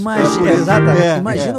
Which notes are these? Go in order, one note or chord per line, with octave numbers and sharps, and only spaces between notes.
A3 D4 E4 G4 G#4 A#4
C#4 G4
D#3 E4 G4 A#4 C5 D5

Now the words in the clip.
Imagina, É exatamente. É, Imagina é.